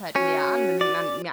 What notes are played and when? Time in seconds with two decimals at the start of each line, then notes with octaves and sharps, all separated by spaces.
0.16 C#4 F#4
0.81 D5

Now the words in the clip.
halt näher an. Wenn man mir